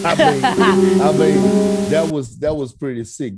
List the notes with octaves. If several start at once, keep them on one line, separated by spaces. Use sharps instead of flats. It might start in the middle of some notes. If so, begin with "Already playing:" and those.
Already playing: G3
F#3
G3
F#3
G3
G3
G#3